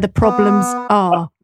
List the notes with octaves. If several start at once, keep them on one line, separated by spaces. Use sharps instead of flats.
B3